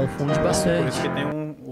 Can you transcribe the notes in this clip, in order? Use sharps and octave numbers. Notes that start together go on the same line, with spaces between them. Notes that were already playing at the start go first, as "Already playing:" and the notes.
Already playing: G1 F2 D#3 G3 A#3
G1 F2 D#3 G3 A#3 D#5
F1 F2 C3 F3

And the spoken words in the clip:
confunde Por isso, por bastante. isso que tem um,